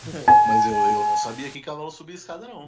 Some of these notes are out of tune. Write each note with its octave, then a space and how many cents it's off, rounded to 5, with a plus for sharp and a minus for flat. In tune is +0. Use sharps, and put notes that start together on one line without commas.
G#5 +25